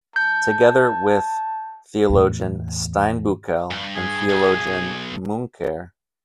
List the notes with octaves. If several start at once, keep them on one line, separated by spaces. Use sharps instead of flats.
A5 G6
E2 A2
G2
G#4
B1